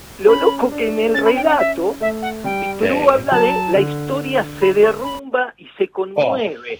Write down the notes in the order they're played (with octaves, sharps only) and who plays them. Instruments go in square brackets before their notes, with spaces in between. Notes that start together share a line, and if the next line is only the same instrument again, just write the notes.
[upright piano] C#4 [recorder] B5
[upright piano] D4
[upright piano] C#4 [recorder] A6
[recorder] B5
G5
F#5
E5
[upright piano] A3 [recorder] E5
[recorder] F#5
[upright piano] G3 [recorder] G5
[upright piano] F#3 [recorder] A5
[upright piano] D3
[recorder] B5
C#6
B5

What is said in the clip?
lo loco que en el relato, Víctor Hugo habla de la historia se derrumba y se conmueve.